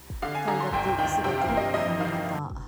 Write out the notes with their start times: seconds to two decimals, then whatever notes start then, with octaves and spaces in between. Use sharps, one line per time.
0.22 D3 F5
0.35 G#5
0.48 D3 A#5
0.60 C6
0.73 G1 G5
0.98 D#3 G5
1.24 C3 G5
1.41 F5
1.49 A#3
1.57 D#5
1.74 F2 D#5
2.00 D#3 F5